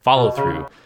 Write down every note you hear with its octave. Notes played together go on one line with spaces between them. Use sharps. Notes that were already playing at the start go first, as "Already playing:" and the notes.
B2
C#3